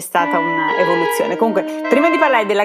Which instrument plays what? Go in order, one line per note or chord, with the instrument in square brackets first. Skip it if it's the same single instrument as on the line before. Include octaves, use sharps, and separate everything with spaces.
[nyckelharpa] D4 [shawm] B5
[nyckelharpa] G#4 G#5 [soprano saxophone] A#4
[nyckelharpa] D#4
[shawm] C5 [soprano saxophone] E5